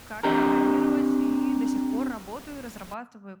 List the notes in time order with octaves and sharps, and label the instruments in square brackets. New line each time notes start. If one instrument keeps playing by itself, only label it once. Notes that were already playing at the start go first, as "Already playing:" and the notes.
[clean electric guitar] C4 D4 G4 A#4